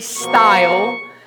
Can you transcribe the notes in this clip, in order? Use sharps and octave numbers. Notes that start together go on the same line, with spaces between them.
B2 F3 A#3 C#6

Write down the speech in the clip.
style